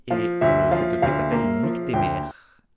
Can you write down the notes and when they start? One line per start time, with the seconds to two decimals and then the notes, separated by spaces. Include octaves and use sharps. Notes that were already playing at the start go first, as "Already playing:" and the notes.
0.11 F3 F5
0.41 D2 E5
0.71 F3 F5
1.02 D2 F5
1.32 A#3
1.63 F3
1.93 D2 G5